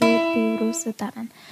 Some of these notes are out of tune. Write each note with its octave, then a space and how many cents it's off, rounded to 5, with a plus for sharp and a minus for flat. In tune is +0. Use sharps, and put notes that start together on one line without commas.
E4 +15